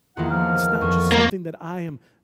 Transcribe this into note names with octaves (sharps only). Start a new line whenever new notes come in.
E2 D#3 A#3 E4 F4 F#5
F3 F6
F2 F3 C#6
A#3 A5 B5 D6